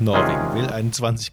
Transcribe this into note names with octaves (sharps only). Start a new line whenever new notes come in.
C3 D#3 G#3 C#4 F4 G#4